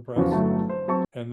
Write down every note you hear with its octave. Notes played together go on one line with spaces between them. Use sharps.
E2 C#3 F3 F#4
G1 F#3 A3 E4 A5
C5
F#3 C4 A5 C#6